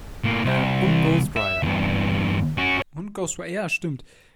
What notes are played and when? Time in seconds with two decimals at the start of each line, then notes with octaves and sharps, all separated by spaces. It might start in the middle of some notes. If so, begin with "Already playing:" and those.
0.24 A2 A#3
0.45 C2
1.37 E5
1.63 E2 G2
2.58 C#4 F#4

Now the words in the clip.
äh, und Mhm. Ghost Rider. Und Ghost Rider, ja, stimmt.